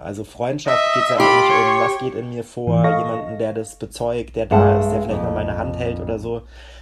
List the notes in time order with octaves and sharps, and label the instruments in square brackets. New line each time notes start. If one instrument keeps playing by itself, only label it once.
[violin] D#5 [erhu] E5
[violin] F4 [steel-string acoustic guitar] G4 [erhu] B5
[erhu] C#5
[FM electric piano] G#2 E3
A4 D#5 F5 C#6 A#6
[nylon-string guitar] G2 G#3 A3 F#5 A5
F2 A#2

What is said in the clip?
Also Freundschaft geht es ja eigentlich um, was geht in mir vor, jemanden, der das bezeugt, der da ist, der vielleicht mal meine Hand hält oder so,